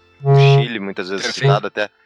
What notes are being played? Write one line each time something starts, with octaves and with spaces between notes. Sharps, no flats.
C#3
C#3